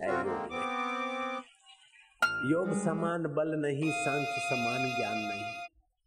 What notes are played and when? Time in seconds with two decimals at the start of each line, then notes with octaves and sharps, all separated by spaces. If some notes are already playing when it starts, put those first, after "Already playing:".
0.06 C3 C4 F4 F#4
0.23 D3 D#3 G#3 A#3 C4
0.50 B3 C4 D6
2.22 A1 F6
2.60 G3 G#3
3.83 F5 D#6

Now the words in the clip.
है योग में। योग समान बल नहीं, सांख्य समान ज्ञान नहीं।